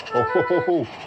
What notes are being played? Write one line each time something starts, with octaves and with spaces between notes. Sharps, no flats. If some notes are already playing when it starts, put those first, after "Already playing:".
A4
B4
B4